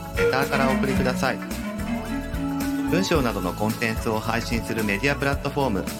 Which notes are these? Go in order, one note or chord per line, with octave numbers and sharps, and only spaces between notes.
A#4
G#3
A#3
G#3
F#3
A#3
G#3
A#3
C#4
C#4